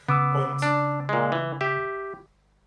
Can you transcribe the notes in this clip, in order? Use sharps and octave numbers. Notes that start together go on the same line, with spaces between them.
C#3 B3 D6 E6
D4
A#2 G#3
E3
G4 E5